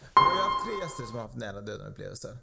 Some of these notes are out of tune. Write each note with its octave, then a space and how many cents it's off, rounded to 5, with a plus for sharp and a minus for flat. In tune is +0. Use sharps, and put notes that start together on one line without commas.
C6 +20